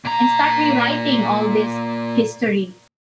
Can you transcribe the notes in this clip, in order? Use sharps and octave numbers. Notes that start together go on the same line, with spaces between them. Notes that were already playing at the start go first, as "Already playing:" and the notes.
A#2 A#5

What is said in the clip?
and start rewriting all this history